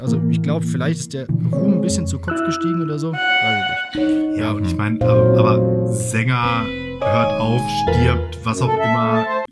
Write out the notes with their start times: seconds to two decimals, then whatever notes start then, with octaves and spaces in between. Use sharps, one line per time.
0.07 A2 E3 A#3
1.29 A#2 D3 E3 F3
1.53 G#3 C4 C#5
1.90 F2
2.28 E4 E6 F#6
3.16 F#5
3.95 D#4 C#5
5.01 A1 F2 A#2 F#3 C5 F5
6.43 F1 C4 B4
7.01 C#5 D#5 G#5 D6 D#6
7.24 D#1 D#2 G#2
7.87 E2 F4 A#4 B4 A6
8.47 F#2
8.64 A4
8.80 E5
8.99 A3
9.13 A5
9.26 C5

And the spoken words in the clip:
Also ich glaube, vielleicht ist der Ruhm ein bisschen zu Kopf gestiegen oder so. Weiß ich nicht. Ja, und Mhm. ich meine, aber, aber Sänger hört auf, stirbt, was auch immer,